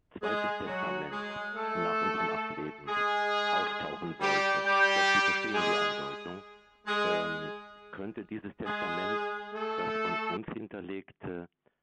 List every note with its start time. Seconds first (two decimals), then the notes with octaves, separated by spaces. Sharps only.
0.22 G#3 G#4
0.67 F#3 F#4
1.10 G#3 G#4
1.55 A3 A4
2.88 G#3 G#4
4.21 G3 G4
4.66 G3 G4
5.54 G#3 G#4
6.87 G#3 G#4
8.65 G#3 G#4
9.53 A3 A4